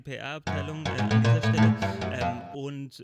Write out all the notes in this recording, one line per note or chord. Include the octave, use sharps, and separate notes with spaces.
F#2
F#2
G#2
A2
A#2
A2
A2
G#2
G2
F#2
F2